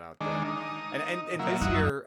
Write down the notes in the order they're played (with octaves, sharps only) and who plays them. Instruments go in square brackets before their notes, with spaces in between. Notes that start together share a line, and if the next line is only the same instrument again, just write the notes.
[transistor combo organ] D#3 G#3 D4
D#4
F#3 A#3 E4
[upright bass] F#2 [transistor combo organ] D#4 E4 F#4